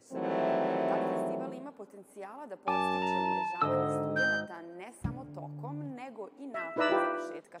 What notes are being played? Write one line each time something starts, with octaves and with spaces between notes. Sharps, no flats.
D#3 E3 F#3 G3 A3 C4
F#2 G#5 A5 D6
A#5
G#1 G#2 D3 D#5 D#6 E6
G6
D3
E5
D#4 E4 B4 D5 A#5 E6
F4 G4 B4